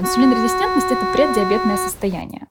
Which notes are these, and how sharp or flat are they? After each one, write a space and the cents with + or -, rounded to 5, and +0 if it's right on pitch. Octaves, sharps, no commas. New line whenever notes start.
F#4 +0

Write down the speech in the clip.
Инсулинорезистентность– это преддиабетное состояние.